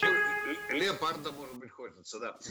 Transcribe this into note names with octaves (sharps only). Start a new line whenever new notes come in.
G#4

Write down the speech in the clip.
Человеку леопарда, может быть, хочется, да.